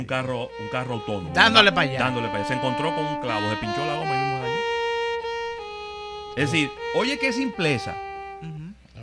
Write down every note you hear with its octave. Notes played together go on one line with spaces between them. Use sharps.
C5
A#4
G#4
C4
C4
D4
D#4
F4
G4
A#4
A#4
G#4
G#4
A#4
A#4
G4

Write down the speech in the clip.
un carro, un carro autónomo. Dándole ¿verdad? pa' allá. Dándole para allá. Se encontró con un clavo, se pinchó la goma y mismo se dañó. Es decir, oye qué simpleza. La